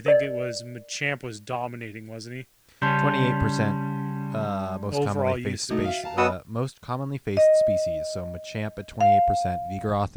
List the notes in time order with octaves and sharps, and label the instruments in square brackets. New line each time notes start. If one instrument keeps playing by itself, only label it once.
[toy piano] A#4 D5 D#5
[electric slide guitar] C#3 [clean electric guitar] G3 C#4 [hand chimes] A5 C6 G6
[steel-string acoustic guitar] C3 A3 D#4 [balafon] F#4
[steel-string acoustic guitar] E5 F5
F5 A5 A#5
[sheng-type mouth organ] B3 D#6 E6 [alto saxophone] F#4 [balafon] D#5 G#5 B5
[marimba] D#5
F5